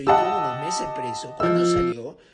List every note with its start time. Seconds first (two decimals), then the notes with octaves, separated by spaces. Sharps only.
0.07 G4 D#5 F#5 A5 E6
1.40 F3 D#5 E6